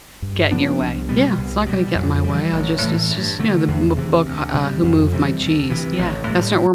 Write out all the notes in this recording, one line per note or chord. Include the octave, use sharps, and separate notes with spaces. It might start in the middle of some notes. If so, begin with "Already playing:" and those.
G2
F3 B3 D4
C2
B2 G3 B3
C2
B2 G3
F2
E3 G3
A1
A2 E3
G2
D3 A3
E2
C3 E3
D2
C3 G3
F2
C3 E3 G3
D2
C3 E3
A1
A2 G3